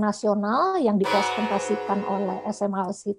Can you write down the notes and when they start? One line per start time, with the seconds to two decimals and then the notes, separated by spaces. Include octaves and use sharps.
1.04 G#2 F#3 B4